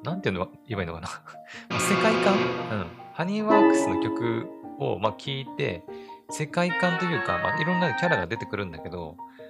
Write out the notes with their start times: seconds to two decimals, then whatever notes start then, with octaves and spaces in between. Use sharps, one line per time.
1.71 B2 F3
3.50 C#4 E4 G#4 A5 B5
6.69 A#4
6.83 F#4
6.98 A4
7.14 C#5
7.27 D#5
7.42 A#5
7.67 A#5
7.83 G5
8.05 A5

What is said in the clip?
なんていうの言えばいいのかな。まあ、世界観？うん。ハニーワークスの曲を、まあ、聞いて、世界観というか、まあ、いろんなキャラが出てくるんだけど、